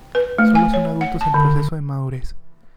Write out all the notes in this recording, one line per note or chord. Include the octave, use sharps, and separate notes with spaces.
B4
A3
G#5
C#5
F#5
A5
D3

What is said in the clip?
solo son adultos en proceso de madurez.